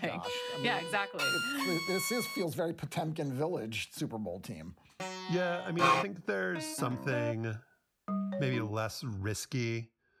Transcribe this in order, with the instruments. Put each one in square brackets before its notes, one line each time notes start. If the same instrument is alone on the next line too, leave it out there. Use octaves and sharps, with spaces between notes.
[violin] B4
F6
C#6
[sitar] F#3
G#2 C3 E3
[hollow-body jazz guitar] D#4
C#3
C2
D4
[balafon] G3
C#5
D#4